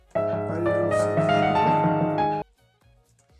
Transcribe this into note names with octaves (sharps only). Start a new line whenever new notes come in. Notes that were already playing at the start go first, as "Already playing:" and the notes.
G#2 E5
G#2
G#2
G#2 D5
G#2
D#5
G#2
D#3 E5
F5
G#2
F#5
G#3
A5
D#3 A5
D#3
D#3
G#3 G#5